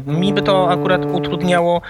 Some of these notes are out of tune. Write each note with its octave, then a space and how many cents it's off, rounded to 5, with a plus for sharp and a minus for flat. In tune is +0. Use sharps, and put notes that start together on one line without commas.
D3 -15